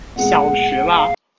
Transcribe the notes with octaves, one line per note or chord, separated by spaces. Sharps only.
A#2 G#3 B3 F#5
F5